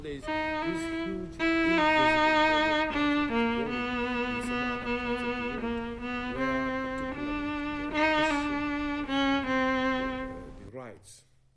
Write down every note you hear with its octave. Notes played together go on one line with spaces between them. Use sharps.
D#4
E4
E4
D#4
D4
A#3
B3
B3
B3
A#3
B3
C4
D4
D#4
D4
C#4
C4